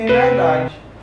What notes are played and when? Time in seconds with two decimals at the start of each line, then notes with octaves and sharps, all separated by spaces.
0.09 C3 B4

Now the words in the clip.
e em verdade.